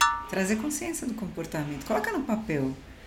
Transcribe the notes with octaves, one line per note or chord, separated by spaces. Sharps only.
A#5 D6 E6 F#6 A6